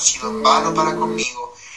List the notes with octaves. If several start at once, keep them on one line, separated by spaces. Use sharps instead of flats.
A3
D4
E3
F4
A3